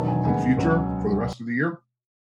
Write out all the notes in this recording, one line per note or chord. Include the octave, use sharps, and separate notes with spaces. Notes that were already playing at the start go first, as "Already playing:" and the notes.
Already playing: E1 E2 D#3 F#3 A5
G#5
D#2 C#3 G#3 B3 G#5
C#2 B2 F#3 B3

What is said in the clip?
in the future for the rest of the year.